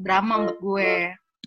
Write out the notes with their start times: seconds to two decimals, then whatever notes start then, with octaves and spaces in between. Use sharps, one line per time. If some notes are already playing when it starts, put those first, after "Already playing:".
0.33 F4 A4 D#5
0.79 F4 A4 D#5